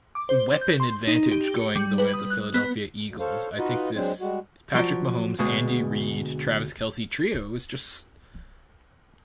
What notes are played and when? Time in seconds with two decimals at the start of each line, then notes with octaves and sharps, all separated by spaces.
0.15 D6
0.29 C5
0.61 G6
0.80 C6
1.07 D#4
1.31 G4
1.56 C#7
1.76 G3
1.98 B4
2.14 D#6
2.30 F#6
2.54 B3
3.04 D2
3.19 A4 C5 C#5 F5
3.58 D#4 F4 F#4 B4 D#5
3.95 F#3 G#3 C4 D4 C5
4.21 G3 G#3 F#4
4.75 F3 F#3 D5 A#5 C6
5.39 D2 B2 G#3 G#4